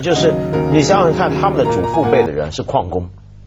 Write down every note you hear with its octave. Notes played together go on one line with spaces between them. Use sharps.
F#5
D#2 C#3 F#3 D#5
D#2 C#3 F#3 A#4
G#4
D#2 C#3 F#3
D#2 C#3 F#3
A#2 A#3 A#5
A#5
G#5
A#2 A#3 F#5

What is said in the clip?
就是你想想看，他们的祖父辈的人是矿工。